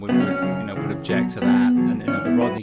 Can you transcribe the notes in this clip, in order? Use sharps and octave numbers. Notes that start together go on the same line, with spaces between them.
F#2 C#3 F#3 B3
C#4
C#4
F#2 C#3 F#3 C#4
C#2 C#3 E3
B1 B2 F#3
C#2 C#3 F#3 B3
E2 B2 F#3
C#2 C#3 E3 C#4
B3 E4
F#3 F#4 B4